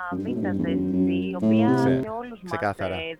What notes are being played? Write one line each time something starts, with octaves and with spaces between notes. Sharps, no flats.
F#2
G2
B2
A2
G2
E2
F#2
F#2
A2
C3